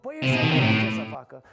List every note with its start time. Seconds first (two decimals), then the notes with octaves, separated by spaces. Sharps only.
0.22 C3
0.32 B2
0.42 D#3
0.51 C3
0.61 A2